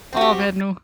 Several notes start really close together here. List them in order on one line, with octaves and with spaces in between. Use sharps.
C4 F#4 G4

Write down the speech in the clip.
Åh, oh, hvad er det nu?